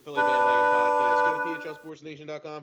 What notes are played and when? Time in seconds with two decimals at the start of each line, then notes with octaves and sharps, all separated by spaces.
0.16 D4 B4